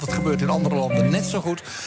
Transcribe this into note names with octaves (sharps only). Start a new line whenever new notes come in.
D2 C#3 F#3 C5
D2 C#3 F#3 D5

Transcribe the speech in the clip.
Het gebeurt in andere landen net zo goed.